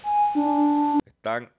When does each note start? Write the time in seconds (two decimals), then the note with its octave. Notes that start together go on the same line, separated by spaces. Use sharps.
0.03 G#5
0.35 D4